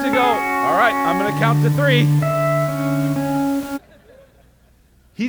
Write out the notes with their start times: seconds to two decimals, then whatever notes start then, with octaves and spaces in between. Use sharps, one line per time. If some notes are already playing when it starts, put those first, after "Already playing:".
Already playing: C#4
0.13 A4
0.23 G#4
0.33 C#4 F#4
0.80 C#4
1.28 D3
1.75 D3
2.22 D3 E5
2.68 C#4
3.16 C#4
3.63 C#4